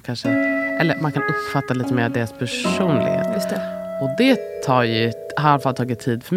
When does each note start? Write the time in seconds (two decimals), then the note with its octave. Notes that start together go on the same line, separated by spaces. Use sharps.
0.24 C#4 E5
1.14 G#4
1.83 C#4
2.51 B3
2.64 F#2 F#3 D#5 E5 C6
4.26 G#4 A#4 B4 D5 E5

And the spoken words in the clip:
kanske, eller man kan uppfatta lite mer av deras personlighet. Och det tar ju, har i alla fall tagit tid för